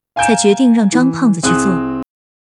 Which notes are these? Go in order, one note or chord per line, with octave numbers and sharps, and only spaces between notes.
F5 G#5 A#5 G6 D7 E7
E3
C2 C4 G#4 D#6 F#6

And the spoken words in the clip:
才决定让张胖子去做。